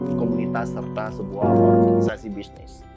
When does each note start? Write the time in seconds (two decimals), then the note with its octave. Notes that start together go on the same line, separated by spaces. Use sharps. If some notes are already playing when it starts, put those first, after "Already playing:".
Already playing: C#3 F#3 B3
1.42 G#2 F#3 A#3 C#4 F4